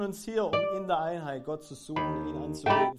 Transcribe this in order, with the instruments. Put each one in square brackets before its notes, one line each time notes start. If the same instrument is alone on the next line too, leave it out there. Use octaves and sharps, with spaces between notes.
[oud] D5
[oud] D#2 [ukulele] B5
[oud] A3 D#4 G4 [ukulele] G5 B5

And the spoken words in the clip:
uns hier, um in der Einheit Gott zu suchen, ihn anzubeten,